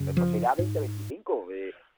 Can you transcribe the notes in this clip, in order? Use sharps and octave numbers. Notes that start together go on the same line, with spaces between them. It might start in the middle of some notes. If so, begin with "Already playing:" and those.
Already playing: F#2 C#3
F3
G#2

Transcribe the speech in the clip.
pues irá 20-25 eh,